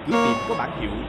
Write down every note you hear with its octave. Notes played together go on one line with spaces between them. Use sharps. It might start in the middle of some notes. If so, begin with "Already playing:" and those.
A#3 C#5